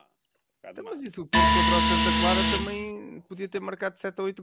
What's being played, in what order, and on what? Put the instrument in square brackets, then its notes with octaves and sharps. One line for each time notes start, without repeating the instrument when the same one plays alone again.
[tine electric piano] D2 B5 A6 [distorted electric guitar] E3 A#3 [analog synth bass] A3